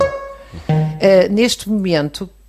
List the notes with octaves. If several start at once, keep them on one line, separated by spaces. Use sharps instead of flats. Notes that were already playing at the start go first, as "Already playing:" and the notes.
C#5
D#3